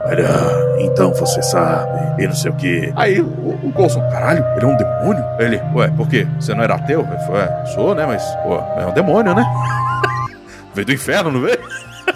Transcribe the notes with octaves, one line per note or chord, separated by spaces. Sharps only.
D#5
C3 D#3 D5
B4
C5
D#5
G5
F5
D#5
C3 D#3
B2 D5
D#5
D#5
D#5
D#5
F5
C3 D#3
F5
F5
D#5
B2 D#5
D5
D#5
G5
F5
D#5
D#5
G5
B5
B2 G#5
C6
C6
D6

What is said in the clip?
Olha, então você sabe, e não sei o quê. Aí o, o Coulson, caralho, ele é um demônio? Ele, ué, por quê? Você não era ateu? Ele falou, é, sou, né? Mas, pô, é um demônio, né? Veio do inferno, não veio?